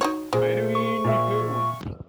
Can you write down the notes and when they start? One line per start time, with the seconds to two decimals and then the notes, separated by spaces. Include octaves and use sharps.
0.01 D#4 F#4 C#5
0.33 A#2 G#3 G#4 C5
0.75 C#6
1.04 A#2 E5